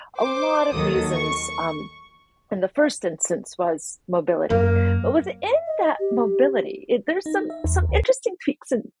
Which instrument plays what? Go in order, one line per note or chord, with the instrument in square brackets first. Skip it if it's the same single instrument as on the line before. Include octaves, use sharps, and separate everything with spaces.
[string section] C5 D6
D#2 D#3 F#3 F#4 A4 D#6
C#6
[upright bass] F#2 [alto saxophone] A#3
[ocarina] D#5
G4
[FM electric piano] D#4
E5
E2
D2